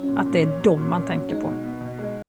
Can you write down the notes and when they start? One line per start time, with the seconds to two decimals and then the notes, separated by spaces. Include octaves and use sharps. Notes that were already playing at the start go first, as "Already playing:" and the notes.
Already playing: F#3 C#4
0.08 A#2
0.26 A#2
0.43 C#4
0.60 F#3
0.77 A#2
0.95 C#4
1.12 F#3
1.29 G#3 D#4
1.47 B2
1.64 B3
1.81 B2
1.99 G#3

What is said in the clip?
att det är dem man tänker på.